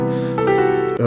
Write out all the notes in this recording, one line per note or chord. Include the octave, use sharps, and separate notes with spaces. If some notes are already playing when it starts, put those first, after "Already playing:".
Already playing: C3 E3 G3 B3
A4
G4
F#4